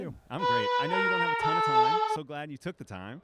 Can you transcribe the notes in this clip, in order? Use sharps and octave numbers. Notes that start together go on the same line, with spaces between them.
B4
A#4
A4